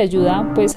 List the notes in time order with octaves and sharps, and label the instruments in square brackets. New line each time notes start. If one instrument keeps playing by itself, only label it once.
[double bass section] C3 D#3 [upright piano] D4
[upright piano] D4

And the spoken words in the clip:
ayuda pues